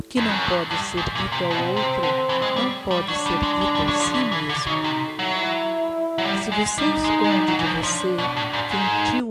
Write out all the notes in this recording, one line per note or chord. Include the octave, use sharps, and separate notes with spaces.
F2
F#2
G2
G2
G#2
A#2
C3
B2 C4
C3
D3
E3
G#3
G3
G3
F#3 D4
G3
G#3
G#3
G3
F#3
F3
E3
E3
D3
C#3 D#4
C3
F#3 E4
F#3
G3
G#3
G3 D#4
G#3
G#3
G3
F#3
E3
F3
F3 D4
B2
A2
G#2
G#2
D#4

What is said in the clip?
que não pode ser dito ao outro não pode ser dito a si mesmo. Se você esconde de você que um tio